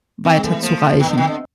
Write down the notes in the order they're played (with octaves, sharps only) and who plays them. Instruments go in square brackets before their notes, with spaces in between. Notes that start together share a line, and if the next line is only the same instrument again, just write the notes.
[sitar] D#3 [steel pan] C4
[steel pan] G#3
[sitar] E3 [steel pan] A3
[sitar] F3 [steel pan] A#3
[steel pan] A3
[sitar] D#3 [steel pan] B3
[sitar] D3
[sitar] D#3 [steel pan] C4
[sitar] D3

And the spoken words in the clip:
weiterzureichen.